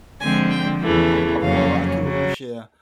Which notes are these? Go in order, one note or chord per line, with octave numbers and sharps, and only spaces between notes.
D3 F3 G#3 C4 G#5
G5
E2 C#3 E3 A3
F2 C#3 F#3 A#3 C#4 F5
C#3 F#3